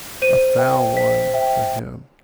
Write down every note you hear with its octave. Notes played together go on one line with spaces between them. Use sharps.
C5 D#7
E5 G5
C5 B6
E5 G5